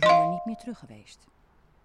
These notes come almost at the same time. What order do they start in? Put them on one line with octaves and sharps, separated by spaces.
D#5 C6 F5